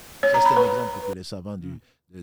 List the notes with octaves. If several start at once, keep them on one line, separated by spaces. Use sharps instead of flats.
C#5
A#5
B5
B4